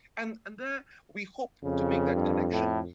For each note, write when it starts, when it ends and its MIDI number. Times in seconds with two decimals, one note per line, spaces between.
1.64 2.87 41
1.64 2.14 49
2.14 2.45 43
2.52 2.79 45